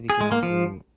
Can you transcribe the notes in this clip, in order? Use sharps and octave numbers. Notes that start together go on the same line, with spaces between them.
G#4
G#3
A#3
F3